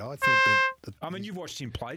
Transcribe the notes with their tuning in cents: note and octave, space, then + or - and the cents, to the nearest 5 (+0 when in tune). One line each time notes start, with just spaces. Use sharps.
C5 +15